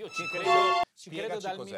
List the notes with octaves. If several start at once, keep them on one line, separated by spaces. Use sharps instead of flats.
E6
F#4 F5 A5 C6